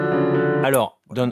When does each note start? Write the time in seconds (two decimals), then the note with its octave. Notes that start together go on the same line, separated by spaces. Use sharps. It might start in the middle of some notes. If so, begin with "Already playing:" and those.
Already playing: D3 F3 F#3
0.12 C#3
0.34 D3